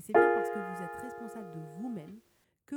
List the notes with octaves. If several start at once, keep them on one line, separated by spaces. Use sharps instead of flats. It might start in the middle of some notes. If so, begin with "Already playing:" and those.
F4 G#4 A#4